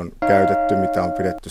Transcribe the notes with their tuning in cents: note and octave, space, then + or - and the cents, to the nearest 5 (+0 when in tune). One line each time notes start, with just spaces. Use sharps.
D#4 +0 C#5 -5 F5 -15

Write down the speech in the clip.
on käytetty, mitä on pidetty